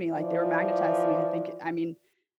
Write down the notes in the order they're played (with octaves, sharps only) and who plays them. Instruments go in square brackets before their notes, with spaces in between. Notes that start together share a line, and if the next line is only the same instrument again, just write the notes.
[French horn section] E3 F3 D5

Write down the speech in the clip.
me like they were magnetized to me. I think, I mean,